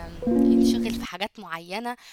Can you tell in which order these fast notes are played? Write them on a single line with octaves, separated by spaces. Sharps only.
B4 A#3 F4 C#4